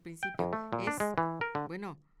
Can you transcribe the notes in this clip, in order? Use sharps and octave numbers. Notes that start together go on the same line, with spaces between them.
G5
F2
A3
A#2
D4
G#3
E3
A#4
D3